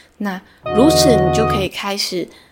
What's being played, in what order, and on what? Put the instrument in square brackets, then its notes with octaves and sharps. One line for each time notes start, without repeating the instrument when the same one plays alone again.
[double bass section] E2 D3 E3 [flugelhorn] F#4 [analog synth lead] D#5